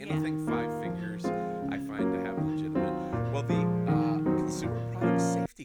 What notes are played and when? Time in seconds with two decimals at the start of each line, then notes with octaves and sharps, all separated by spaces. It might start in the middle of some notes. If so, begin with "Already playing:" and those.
0.10 D#3
0.47 A#3 F4
0.85 F3
1.24 G#3 C4 F4
1.61 C#3
1.99 F#3 A#3 C#4 F4
2.37 D#3
2.75 F#3 C4 F4
3.12 A#2
3.49 F3 G#3
3.88 D#3
4.26 F#3 C4 D#4
4.64 A#2
5.01 F3 A#3 C#4 F4